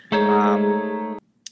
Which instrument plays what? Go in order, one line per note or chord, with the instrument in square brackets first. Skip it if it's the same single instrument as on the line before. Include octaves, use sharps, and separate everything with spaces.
[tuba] G#3 [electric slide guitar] A3 C5 C#5 [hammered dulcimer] D#4 A#4 [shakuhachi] G#4